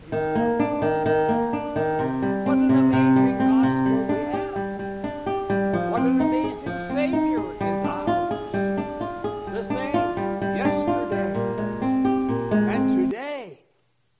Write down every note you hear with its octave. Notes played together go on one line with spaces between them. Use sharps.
D#3
A#3
D4
D#3
D#3
A#3
D4
D#3
C3
G3
C4
C3
C3
G3
C4
C3
G3
D4
G4
G3
G3
D4
G4
G3
F3
C4
D#4
G#4
F3
C4
D#4
G#4
G3
D4
F4
G#4
G3
D4
F4
G#4
G3
D4
F4
G3
G3
D4
F4
G3
A#2
G#3
C4
G4
A#2
G#3
C4